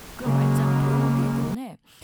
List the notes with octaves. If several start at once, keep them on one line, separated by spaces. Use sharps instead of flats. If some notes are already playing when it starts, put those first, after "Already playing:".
F#2 C#3 F#3 G#3 A#3